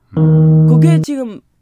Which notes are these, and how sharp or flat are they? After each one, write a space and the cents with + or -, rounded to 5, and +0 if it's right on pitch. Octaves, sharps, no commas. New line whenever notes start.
D#3 +20